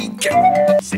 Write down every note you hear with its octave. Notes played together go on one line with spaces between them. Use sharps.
D5
F5
F#5
D5